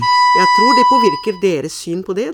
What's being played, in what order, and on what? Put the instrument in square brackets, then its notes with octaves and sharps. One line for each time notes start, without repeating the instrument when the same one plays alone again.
[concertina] B5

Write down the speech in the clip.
jeg tror det påvirker deres syn på det.